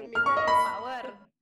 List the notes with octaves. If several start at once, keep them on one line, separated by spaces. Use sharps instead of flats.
F6
C#6
D#5
B5